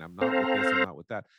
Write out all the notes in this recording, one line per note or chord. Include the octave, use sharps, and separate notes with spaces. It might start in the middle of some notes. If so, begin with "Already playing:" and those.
C4 A4 C5 F5 A#5